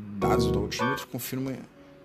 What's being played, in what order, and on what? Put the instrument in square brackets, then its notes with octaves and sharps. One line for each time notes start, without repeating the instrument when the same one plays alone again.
[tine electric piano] D2 B2 E3 F#4 A#4 C#6
B4 C#5 A5 C#6 D6 G6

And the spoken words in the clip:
dados do altímetro confirmam